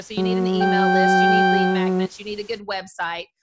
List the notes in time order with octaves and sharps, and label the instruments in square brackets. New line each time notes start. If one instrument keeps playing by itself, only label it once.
[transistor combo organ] F#3
[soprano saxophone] G5